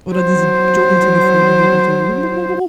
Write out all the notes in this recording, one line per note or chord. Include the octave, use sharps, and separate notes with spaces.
F#3 C5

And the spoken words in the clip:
Oder diese Dschungeltelefone, die du so.